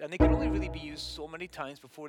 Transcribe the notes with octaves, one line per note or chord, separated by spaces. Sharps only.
B1 D#4 B4 E5 G#5 A#5